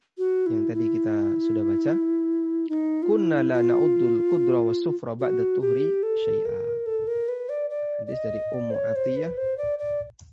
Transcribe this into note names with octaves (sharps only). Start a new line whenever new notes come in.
F#4
E4
E4
D#4
F4
E4
F4
F#4
G4
A4
A#4
A4
A#4
B4
D5
D5
D5
D#5
D5
C5
C#5
C5
B4
C5
D5
D5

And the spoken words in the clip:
yang tadi kita sudah baca. Kunna la na'uddul qudra wa sufra ba'da tuhri syai'a. Hadis dari Ummu Atiyah.